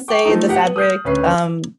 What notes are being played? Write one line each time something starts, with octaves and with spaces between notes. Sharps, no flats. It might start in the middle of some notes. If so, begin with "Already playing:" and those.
G5 C#6 D6
F3 A3 D#4
G4 F#5
B3 F#7
D#6 F6 G6 C7
D2 C#4 B4 E5 C7